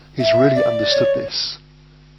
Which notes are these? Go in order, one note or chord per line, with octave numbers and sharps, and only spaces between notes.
E5
D5
C#5